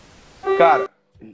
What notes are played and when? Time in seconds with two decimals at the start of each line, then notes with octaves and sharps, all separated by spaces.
0.45 G4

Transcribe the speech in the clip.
Cara,